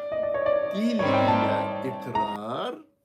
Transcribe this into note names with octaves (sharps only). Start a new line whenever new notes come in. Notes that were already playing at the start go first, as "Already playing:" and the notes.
Already playing: D5
D#5
D5
C#5
D5
G#2 D#3 G3 C4 C#5
G5
A5
A#5